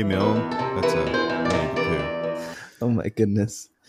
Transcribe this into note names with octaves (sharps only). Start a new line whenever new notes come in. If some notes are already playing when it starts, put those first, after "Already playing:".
Already playing: E3
E2
B4
E2
A4
C3
E3 B4
E2
C5
E2
D5
C3
E3 D5
E2
E2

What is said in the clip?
A. Milne. That's a Winnie the Pooh. Oh my goodness.